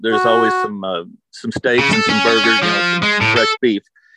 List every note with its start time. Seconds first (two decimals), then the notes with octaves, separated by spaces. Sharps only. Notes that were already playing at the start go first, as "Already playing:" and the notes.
0.12 F#4
1.79 C#3
1.94 A4
2.10 C#4
2.29 C#4
2.45 C#4
2.63 F3
3.03 G#3
3.21 A2
3.37 A4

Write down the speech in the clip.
There's always some uh, some steaks and some burgers. You know, some some fresh beef